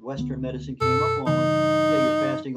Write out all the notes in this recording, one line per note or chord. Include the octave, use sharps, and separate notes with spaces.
D2 G3 B3
F#2 B2 A4
G2 C#3 E3 D#4